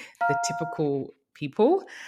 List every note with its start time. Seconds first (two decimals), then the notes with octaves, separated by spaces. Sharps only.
0.21 F5 A#5 F6